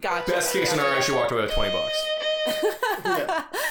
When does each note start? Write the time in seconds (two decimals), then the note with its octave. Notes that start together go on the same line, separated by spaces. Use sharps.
0.08 B4
0.44 B4
0.79 C#5
1.49 D#5
2.19 D#5